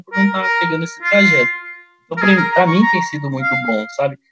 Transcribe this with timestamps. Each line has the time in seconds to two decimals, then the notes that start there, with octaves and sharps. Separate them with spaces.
0.13 A#4
0.42 A#4
1.02 F4
2.17 A#4
2.22 G#4
2.37 A#4
2.52 A#5
2.67 C#6
2.82 A#5
3.41 F5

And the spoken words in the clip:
por não estar tá pegando esse trajeto. Então, para mim, tem sido muito bom, sabe?